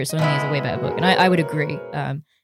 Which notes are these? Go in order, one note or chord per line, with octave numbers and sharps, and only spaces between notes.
D#5
B2 G#3 B3 E4 E5
F#4
G#4
A#4
B4
C#5
A#4
B4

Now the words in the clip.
It's Lonely is a way better book, and I, I would agree. Um,